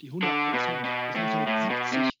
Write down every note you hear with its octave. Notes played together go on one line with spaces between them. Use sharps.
D3
B2
B2
A2
A2
B2
C3